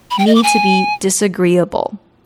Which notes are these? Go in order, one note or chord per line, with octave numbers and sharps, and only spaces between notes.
B5
G5
D#5
D6
G#5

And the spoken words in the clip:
need to be disagreeable。